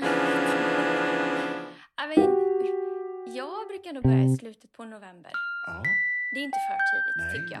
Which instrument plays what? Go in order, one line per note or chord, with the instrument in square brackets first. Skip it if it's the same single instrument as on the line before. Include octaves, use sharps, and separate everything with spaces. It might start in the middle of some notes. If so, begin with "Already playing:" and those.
[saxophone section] C#3 E3 F3 B3 C#4 D4
[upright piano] F#4 G4
[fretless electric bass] C3
[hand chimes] F6
B6
G5
G6